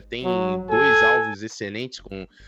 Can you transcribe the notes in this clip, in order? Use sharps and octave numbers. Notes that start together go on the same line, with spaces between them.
F#3
A4 G#5